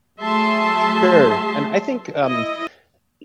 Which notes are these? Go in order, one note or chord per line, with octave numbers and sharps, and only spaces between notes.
F#3 A3 G#4 E5 A5 C6
E4 D#5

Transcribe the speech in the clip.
Sure, and I think um,